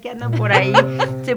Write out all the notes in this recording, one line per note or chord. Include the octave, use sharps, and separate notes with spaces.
A#2
C3